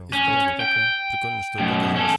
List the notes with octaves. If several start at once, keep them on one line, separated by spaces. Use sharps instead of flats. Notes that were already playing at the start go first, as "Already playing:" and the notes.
C#4
G5
F#2 B2
C#4 A4